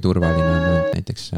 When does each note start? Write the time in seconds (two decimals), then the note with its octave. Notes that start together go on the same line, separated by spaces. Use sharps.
0.22 D#3 C#5
0.43 C#4
0.64 D#3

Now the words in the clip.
turvaline on olnud näiteks